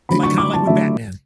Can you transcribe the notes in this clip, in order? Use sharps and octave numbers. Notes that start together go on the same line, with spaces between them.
D3 F#3 A3 D4 B5
C#6
D6
A5
D3 F#3 A3 D4 E5